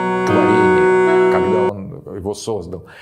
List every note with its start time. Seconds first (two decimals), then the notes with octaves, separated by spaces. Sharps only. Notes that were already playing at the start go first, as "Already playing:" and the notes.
Already playing: B2 F#3
0.27 D#4 F4
1.04 E4 F#4